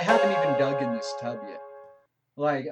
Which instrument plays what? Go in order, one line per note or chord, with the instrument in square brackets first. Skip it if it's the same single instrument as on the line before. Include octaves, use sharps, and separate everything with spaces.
[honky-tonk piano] G#4 C5 C#5 F5